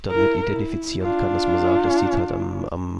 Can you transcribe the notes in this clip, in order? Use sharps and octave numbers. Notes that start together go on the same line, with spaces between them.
E4 A#4
E4
D4 F4